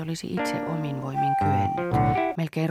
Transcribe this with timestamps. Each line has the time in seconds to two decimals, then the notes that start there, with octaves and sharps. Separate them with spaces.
0.37 A#3 D4
1.15 G5
1.41 G2
1.78 F3
1.91 B1 A2 D3 F#5
2.15 E4 G4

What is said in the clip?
olisi itse omin voimin kyennyt, melkein